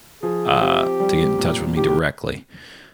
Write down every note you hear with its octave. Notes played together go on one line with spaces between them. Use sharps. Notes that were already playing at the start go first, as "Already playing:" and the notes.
F3 G#4
C4 G4
G3
A#2
D#3 G4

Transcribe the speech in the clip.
uh, to get in touch with me directly.